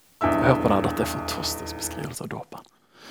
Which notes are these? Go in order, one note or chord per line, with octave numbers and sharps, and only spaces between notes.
D#1 B1 E2 D4 E5 E6